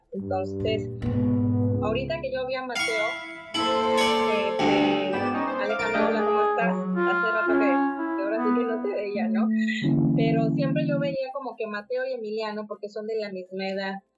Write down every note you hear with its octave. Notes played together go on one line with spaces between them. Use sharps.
G2
A#2
G#2 B2 B3
C#2
E4 F5 C#6
A#3 E4 A4 C5
C#5 D5
D2 G2
G#2 B3 D5 G5 E7
C#4 D#4
C5
F5 D6
B1 A#4 A6 D7
A3 D4 G4 G#4 A#4 D#5
G#4
F#3
F4
C#4
E4
B3
A3
D3 E3 G3 A#3 C#4 E4